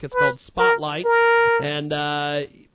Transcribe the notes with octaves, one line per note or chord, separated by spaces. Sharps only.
B4
A#4
A#4